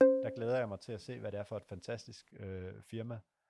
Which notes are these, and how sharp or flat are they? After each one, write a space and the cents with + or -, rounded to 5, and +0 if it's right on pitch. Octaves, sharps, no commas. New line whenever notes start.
C#4 -15 C5 +0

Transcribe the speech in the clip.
der glæder jeg mig til at se, hvad det er for et fantastisk øh, firma,